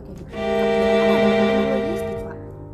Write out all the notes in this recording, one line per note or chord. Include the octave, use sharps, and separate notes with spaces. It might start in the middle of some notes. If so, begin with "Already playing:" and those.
G#3 G4 A#4 E5